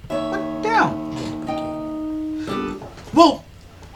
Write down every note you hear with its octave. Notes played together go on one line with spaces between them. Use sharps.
D#2 C#5 E5
D#4 G5
A#1 G3 B3 G4 A4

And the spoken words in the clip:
went down. Well,